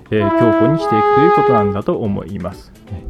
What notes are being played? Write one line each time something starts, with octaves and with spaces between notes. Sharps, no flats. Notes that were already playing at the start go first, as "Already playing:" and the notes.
E4
G#4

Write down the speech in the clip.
強固にしていくということなんだと思います。